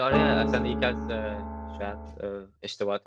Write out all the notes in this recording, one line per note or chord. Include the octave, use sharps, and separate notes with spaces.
D2 A3 C#4 G#4 D6 E7